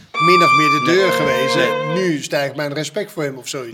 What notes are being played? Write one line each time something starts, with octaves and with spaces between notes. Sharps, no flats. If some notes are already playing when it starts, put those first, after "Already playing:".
D6
A#3 C5